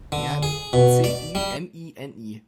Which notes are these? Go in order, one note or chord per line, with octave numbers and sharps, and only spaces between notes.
D3
G#4
B2
D5
G3